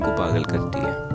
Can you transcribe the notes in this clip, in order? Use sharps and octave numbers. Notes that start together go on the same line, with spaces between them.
E4
F2
C#4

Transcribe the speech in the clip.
को पागल करती है,